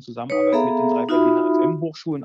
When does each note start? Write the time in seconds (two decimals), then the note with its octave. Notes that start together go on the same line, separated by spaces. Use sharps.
0.30 D#4 B4 C#5
0.52 B3 G#4 A4 E5 F5 A#5
1.09 D#4 F4 F#4 E5 B5